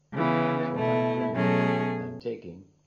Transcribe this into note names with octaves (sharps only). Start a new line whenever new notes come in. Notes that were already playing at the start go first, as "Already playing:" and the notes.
C#3 E3 B3
B2 A3 E4
B2 F#3 A3 C#4 G#4